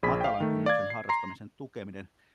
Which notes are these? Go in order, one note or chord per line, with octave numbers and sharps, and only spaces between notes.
A#1 G#4 B5 B6
F5 G5
D#3 A3
D5 F5 G#6
C7
A#5 C6 C7